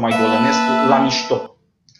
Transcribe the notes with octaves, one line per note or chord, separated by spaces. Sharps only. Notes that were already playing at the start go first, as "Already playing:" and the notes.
A#3 B4 E5 A5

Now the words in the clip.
mai golănesc, la mișto.